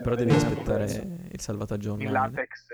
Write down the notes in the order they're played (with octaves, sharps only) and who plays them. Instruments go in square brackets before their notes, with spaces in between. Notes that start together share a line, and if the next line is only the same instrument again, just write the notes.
[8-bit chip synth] D3 E3 D4